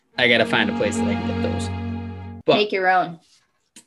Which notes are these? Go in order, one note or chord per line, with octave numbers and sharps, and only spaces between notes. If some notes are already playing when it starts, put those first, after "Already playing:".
F#2 A#3 G#4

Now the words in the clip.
I gotta find a place that I can get those. But Make your own.